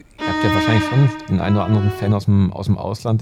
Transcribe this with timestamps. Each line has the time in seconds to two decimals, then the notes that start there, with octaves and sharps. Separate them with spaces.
0.20 D#4
1.42 E4
1.73 F#4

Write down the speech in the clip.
ihr habt ja wahrscheinlich schon den einen oder anderen Fan aus dem, aus dem Ausland,